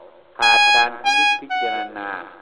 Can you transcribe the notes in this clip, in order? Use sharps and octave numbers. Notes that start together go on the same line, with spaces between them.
G#5
G#5
F#5